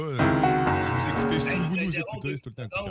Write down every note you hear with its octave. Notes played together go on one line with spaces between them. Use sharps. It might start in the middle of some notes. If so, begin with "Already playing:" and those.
C#2 C3 D#3 E4
F#4
F#1 F#2 D#3
E1 D#2 C#3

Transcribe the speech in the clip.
euh, si vous écoutez, si Hey, vous nous écoutez, c'est tout le temps un coup de